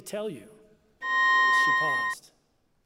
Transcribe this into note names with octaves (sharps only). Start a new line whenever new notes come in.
C6 A#6